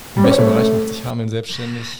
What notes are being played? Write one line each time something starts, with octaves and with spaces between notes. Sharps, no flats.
G3
C#4
C#5
A3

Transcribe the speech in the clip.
In welchem Bereich macht sich Hameln selbstständig?